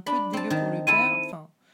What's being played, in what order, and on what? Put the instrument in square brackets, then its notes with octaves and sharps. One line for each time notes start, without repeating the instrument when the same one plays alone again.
[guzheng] D4 B5
C4 A5
D#3 A5
[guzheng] C4 E4 A4 [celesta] D#7